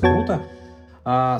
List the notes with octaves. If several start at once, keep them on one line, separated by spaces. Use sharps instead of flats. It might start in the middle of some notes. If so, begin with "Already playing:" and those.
F2 B3 F#4 C#5 A5 G#6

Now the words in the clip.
круто. А,